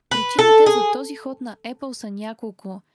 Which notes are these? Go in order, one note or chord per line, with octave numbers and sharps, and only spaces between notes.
B4
A4
G#4